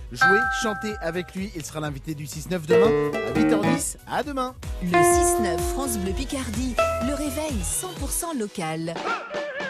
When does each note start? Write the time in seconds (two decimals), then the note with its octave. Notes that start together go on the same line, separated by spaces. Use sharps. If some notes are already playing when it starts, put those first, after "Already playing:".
0.21 G5 E6 G6
2.70 A#4 E5
2.84 D3
3.13 G4 E5
3.35 D#2 D#3
3.63 E3 B3 D4
4.94 F4
6.79 E5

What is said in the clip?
Jouez, chantez avec lui. Il sera l'invité du 6-9 demain à 8h10. À demain. Le 6-9 France Bleu Picardie, le réveil 100% local.